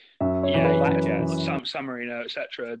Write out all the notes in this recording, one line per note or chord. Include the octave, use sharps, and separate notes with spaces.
F#2 E5
C#5
E3
B4
F#2
E3